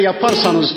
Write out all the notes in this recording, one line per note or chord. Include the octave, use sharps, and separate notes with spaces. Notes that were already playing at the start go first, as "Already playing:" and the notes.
A3
A4
G#4
A3
F#4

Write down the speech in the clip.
yaparsanız